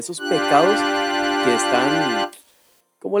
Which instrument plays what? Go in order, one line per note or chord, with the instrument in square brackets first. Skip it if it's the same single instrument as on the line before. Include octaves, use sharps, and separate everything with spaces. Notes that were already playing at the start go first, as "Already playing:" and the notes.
[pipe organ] D4 F4 G4 F#6